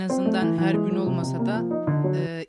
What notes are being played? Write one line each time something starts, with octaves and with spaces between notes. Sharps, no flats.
C4
A3
E3
E3
G#3
F3
C3
C3
A#3
F3
D#4
D3
F#3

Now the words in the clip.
azından her gün olmasa da e,